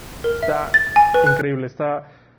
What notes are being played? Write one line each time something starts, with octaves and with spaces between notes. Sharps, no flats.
A#4
E5
A6
G#5
B4
F#6